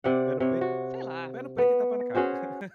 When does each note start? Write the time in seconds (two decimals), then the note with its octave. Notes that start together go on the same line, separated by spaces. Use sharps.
0.04 C3 D5 F#5
0.40 C3 C#5
0.61 F#4
1.58 B3
2.15 C#4 F#4 G#4 C5